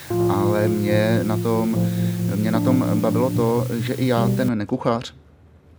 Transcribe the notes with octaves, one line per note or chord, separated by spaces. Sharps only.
A2 F3 F4
A2 F3
A2 F3
A2 F3 D4
B2
B2 G3